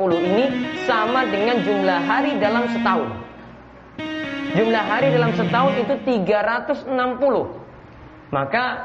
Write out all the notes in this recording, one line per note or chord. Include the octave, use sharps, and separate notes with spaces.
F4
D#4
B3
B3
D#4
F#4
F4
F4
D#4
C#4
A#3
D#4
C#4
D#4
F4
D#4
C#4
D#3
F3
D#3
F3
G#3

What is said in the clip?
ini sama dengan jumlah hari dalam setahun. Jumlah hari dalam setahun itu 360. Maka